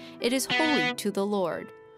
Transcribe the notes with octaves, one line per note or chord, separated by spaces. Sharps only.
B3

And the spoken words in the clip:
It is holy to the Lord.